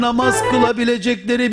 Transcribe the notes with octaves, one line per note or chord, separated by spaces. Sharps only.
A2 G4
A4
B4
A4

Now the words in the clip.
namaz kılabilecekleri